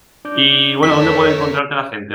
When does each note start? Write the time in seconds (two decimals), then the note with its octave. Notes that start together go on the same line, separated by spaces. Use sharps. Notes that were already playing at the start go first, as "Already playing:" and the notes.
0.25 D4 D6 G6
0.83 F2 A3 A#4 C#5 B6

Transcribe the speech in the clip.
Y bueno, ¿dónde puede encontrarte la gente?